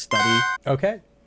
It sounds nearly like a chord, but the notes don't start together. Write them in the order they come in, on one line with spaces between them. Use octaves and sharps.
C6 G6 F#5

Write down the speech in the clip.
study. Okay.